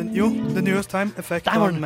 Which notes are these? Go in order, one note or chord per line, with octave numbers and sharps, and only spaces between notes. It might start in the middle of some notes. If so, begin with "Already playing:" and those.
Already playing: A3
C4 D4
D3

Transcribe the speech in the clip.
Den, jo, The New York Time Effect Der var on den.